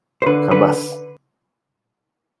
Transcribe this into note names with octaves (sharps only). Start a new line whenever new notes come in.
C5
D3 B4
D3 B4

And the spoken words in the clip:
jamás.